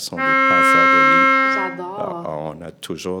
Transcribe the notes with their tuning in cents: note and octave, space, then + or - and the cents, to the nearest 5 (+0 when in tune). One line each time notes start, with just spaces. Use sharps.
C4 +35